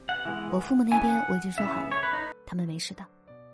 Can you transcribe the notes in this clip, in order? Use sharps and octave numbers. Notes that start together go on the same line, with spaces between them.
F#5
E3 G#3 B3
C#3 E3 B3 G#5
F#5
C#3 E3 B3 E5
C#5
B4
D#4